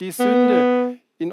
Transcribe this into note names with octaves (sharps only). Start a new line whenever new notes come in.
B3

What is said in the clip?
die Sünde in